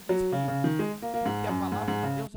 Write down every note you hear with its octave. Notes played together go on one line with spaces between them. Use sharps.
F#3
C#3
C#3
D#3
G#3
A#3
A#3
G#2
F#2
G#2
G#2
C#3